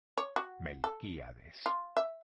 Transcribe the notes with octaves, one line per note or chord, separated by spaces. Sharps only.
C#5
F#4
A4
F4
E5